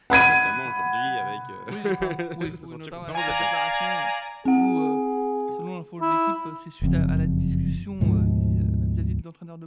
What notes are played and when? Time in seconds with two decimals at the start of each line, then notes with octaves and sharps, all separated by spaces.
0.10 F#5 B5 G#6 D#7
3.15 D5 F5 G#5 A#5
4.45 C4 G#4 F#5
6.01 E4
6.82 F#1 F2
8.00 D2 G#2 B2 F3